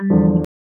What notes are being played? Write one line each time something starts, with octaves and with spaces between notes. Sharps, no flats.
E2 D3 F3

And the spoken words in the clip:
mm,